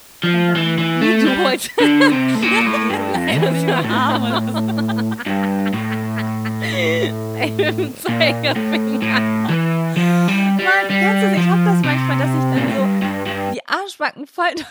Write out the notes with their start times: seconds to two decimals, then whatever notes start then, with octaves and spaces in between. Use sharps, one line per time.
0.24 F3
0.56 E3
0.78 E3
1.02 A3
1.26 G3
1.80 D3
2.12 C3
2.35 A2
2.43 A#2
2.66 A2
2.90 G2
3.13 F2
3.37 E3
3.85 A2
5.26 G2
5.73 A2
8.09 A#2
8.56 A2
9.02 A2
9.49 E3
9.97 F3
10.28 G3
10.59 G3
10.90 G3
11.37 F3
11.84 C3
12.57 A#2
12.68 A2
12.78 G2
13.02 G2
13.26 G2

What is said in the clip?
Und dann Wie du holst. Wie du holst. Nein, nicht im Arm oder so. Ey, mit dem Zeigefinger. Mann, kennst du es? Ich habe das manchmal, dass ich dann so die Arschbacken voll,